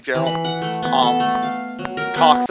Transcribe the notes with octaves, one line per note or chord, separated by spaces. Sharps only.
E3
B5
F#5
A3
B3
A4
A3
F5
F#3
A#4
B3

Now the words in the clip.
Gerald. Um, talks